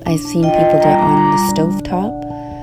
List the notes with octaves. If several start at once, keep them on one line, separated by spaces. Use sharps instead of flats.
D4
F4 D#5 G5
G3 G5 A#5
A#5 D6
G3 A#5 D6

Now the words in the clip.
I've seen people do it on the stove top